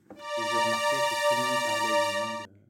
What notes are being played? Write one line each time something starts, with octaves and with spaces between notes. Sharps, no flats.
D5 A#5